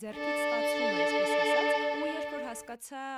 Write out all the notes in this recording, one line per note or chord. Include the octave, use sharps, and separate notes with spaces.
D4 A4